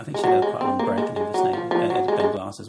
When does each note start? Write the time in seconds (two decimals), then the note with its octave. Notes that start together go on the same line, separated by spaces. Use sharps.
0.14 G#3
0.24 F#3
0.42 G#3
0.61 C4
0.79 A#3
0.98 G#3
1.16 G#3
1.34 F#3
1.53 F3
1.71 F3
1.90 F#3
2.08 G#3
2.20 G#3